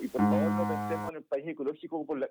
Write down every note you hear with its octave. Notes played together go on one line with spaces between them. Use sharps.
G#2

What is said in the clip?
Y por favor, no pensemos en el país ecológico